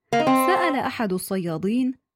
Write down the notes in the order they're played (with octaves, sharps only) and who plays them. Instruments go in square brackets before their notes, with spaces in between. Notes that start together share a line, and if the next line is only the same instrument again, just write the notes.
[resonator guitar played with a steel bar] A#3
D#4
C4